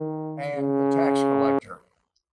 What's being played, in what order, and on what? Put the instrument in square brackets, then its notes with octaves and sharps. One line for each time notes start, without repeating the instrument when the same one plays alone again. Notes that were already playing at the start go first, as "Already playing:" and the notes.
Already playing: [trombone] D#3
C#3